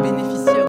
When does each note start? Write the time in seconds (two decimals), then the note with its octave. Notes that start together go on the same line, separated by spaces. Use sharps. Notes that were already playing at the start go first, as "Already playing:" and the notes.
Already playing: C#3 G#3 C4
0.47 C#5